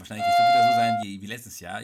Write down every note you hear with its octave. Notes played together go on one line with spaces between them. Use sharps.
F5